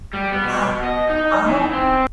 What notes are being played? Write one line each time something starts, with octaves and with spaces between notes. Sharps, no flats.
G3
B3
B2
D#5
D#4
E3
C4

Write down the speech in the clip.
あ、あの